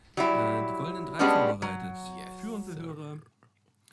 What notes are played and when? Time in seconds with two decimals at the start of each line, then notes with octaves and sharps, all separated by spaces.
0.17 F#3 G3 E4
1.19 G3 G#3 B3 C#4 D4
1.62 F#3